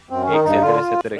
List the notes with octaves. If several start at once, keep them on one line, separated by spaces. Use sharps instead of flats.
F#2 C4
C#4
D#3
D#4
G2 D#4
D3 F4